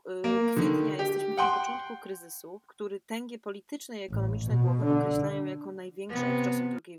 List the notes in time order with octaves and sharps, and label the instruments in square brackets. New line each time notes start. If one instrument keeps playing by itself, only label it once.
[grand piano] A#3
D3 D#3
G4
F#5 G5 C6
[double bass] A1
B2
D3
[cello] C3 B3